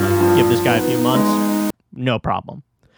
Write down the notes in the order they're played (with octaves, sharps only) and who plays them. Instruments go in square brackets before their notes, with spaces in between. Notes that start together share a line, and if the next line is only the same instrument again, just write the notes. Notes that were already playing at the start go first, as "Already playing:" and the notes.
Already playing: [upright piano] G2 [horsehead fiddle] F4
[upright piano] F3
[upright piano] B3 [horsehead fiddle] D#4
[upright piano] G#3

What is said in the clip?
Like, give this guy a few months, no problem.